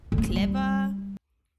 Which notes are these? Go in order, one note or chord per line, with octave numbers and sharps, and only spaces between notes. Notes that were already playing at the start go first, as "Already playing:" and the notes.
D3
A3
C#4
A#3
G3